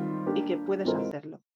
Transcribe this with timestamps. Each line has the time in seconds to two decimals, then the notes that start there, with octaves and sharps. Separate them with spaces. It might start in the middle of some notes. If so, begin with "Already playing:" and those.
Already playing: D#3 G3 C4 F4
0.26 A#3 D4 G4
0.85 E3 G#3 C4 F4 A#4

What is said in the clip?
y que puedes hacerlo.